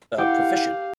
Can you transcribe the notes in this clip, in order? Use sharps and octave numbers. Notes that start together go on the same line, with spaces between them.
E4 G4 F5 F#5